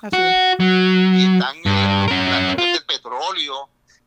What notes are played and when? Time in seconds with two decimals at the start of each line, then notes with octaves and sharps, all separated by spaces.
0.13 F#4
0.60 F#3
1.66 G2
2.08 C#4 A#4
2.58 F4